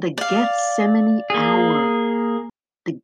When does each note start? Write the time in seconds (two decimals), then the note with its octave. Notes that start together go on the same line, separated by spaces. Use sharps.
0.18 D5 F5
1.30 A#3 G#4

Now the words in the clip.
the Gethsemane hour. The